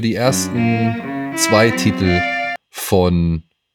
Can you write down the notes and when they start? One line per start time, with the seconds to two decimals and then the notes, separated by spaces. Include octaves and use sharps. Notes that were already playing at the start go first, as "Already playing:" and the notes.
0.24 F#2 D4
0.56 A#3
1.04 C#3
1.35 E4
1.70 F#3 C4
2.04 D5 F5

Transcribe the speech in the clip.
die ersten zwei Titel von